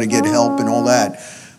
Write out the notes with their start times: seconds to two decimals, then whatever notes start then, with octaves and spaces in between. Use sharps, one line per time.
0.11 C#4
0.24 D#4
0.38 C#4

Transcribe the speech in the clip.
to get help and all that.